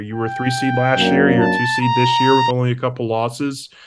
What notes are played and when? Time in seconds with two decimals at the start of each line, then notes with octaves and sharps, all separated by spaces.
0.11 G5
0.95 F#2 F#3 A#3 D4
1.37 A5
1.79 A#5